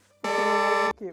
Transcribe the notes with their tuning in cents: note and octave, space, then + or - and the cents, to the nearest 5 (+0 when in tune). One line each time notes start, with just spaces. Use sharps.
G#3 -30 A4 +25 D5 +0